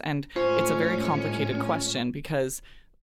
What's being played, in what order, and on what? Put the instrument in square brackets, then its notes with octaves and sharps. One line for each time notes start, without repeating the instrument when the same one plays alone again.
[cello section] A2 G#3 [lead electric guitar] C#4 [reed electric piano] F4 [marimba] C5